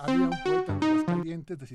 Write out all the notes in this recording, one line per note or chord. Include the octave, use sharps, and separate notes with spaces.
C4
G5
F#4
G2
D#4
F3